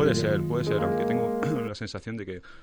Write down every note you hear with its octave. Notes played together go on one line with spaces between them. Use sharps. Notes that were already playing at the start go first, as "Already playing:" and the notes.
Already playing: F#2 D#3 F#3 G#3 A#3 F4
G#3
A#3